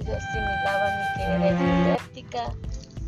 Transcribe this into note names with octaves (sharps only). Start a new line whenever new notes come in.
G5
F3
C#4